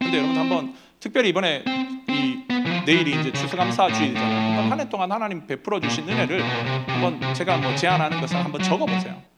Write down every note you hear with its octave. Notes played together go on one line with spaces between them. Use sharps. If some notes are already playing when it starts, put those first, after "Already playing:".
C4
C4
C4
B3
E3
F3
E3
D#3
C#3
A#2
A2
A2
A#2
B2
A#2
B2
A#2
C3
C3
B2
C3
C3
C3
C#3
D#3
E3
F3
F#3
F#3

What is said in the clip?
근데 여러분 한번 특별히 이번에 이 내일이 이제 추수감사 주일이잖아요. 한번 한 해 동안 하나님 베풀어 주신 은혜를 한번 제가 뭐 제안하는 것은 한번 적어 보세요.